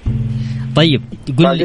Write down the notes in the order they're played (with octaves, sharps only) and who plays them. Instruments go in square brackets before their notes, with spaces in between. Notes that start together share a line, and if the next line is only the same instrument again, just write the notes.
[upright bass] A2 C3